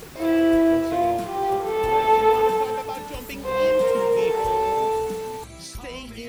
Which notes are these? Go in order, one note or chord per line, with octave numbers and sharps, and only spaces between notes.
E4
F4
G4
A4
C5
A#4
A4